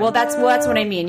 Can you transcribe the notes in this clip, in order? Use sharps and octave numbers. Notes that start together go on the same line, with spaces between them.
D4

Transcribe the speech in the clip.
Well, that's well, that's what I mean.